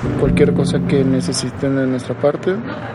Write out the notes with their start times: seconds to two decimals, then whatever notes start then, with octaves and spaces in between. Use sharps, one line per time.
0.02 C#2 B2 D3
0.24 F3 C4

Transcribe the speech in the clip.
cualquier cosa que necesiten de nuestra parte,